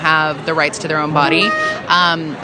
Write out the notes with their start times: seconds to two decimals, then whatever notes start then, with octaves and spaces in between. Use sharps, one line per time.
1.11 D#3 D4 B4
1.24 E4 G#4
1.41 D#5 D#6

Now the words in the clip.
have the rights to their own body. Um,